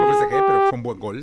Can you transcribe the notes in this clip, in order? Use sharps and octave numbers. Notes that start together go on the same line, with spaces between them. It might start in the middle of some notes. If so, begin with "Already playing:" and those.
Already playing: G#4
G4